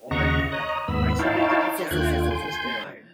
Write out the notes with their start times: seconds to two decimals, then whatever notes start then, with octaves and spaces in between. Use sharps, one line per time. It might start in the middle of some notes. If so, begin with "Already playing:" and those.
0.11 D#2 C#3 D#5 F#5 A#5 C#6
0.52 C#5 D#5 A#5 D#6 F#6
0.88 D#2 G#2 B3 B5 E6
1.19 D#4 E4 C#5 F5 G5 A5
1.91 D#2 D3 F4 G5 F#6 G#6
2.31 G#5 C6 G6